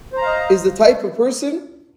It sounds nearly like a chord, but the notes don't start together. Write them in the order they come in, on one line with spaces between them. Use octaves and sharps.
C5 A#5 F5 D#5